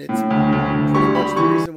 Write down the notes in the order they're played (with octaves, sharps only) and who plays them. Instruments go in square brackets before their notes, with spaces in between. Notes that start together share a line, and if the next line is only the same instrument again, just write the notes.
[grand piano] A2
D2
D2
D2
G3 C#6
G3 B5
E3 C#6